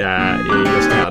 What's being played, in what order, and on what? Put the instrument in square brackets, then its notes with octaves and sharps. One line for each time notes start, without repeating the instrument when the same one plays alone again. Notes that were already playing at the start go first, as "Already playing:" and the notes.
[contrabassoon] A#1 [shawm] G#4
[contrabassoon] F1 [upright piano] D6 F#6
[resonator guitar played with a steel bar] G3 C4 [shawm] C#5
[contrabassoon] D#2 [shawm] G#5
[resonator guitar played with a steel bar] B2 G3